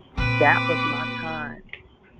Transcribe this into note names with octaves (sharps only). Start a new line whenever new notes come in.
A#2 C4 B4 D6